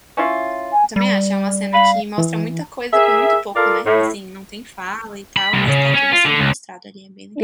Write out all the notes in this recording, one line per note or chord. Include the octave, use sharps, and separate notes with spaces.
C#4 E4 F4
G#5
G3
F5 B5
E3
G#4 A#4 E5
F4 A4 A#4 D5 F5
A2
B5
C2
C#3
C#4
F4
D3
C#2